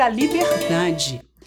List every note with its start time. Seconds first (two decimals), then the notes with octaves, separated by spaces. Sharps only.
0.21 A4
0.31 F4
0.41 D5
0.51 E4
0.61 C#4